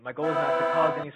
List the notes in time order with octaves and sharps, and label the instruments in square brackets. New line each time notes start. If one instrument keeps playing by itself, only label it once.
[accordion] B3 C4 E4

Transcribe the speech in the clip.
my goal is not to cause any